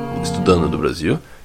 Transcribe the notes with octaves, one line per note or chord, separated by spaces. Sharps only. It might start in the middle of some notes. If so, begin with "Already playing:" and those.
Already playing: C#3 A#3
F2
F2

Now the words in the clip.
estudando do Brasil,